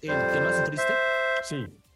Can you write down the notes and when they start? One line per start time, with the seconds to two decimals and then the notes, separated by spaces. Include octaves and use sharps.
0.08 F2 G3 C5
0.78 C5 E5